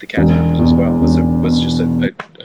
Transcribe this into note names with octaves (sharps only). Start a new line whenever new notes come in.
E1
E2
E1
B2